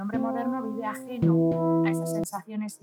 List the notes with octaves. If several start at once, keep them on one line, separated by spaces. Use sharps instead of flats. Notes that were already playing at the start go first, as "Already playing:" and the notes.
C4
E3
E4